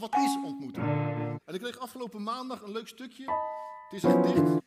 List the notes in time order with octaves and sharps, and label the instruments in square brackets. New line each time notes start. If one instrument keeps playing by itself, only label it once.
[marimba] C#4 F#5 G#5
[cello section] A#2 D3
[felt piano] D#5 A5 B5
F3 F#3 B3 C#4 E4 C5
D3 E3 F4